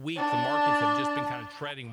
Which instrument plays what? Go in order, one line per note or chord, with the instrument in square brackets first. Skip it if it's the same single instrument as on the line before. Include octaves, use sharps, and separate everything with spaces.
[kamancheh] D4 A5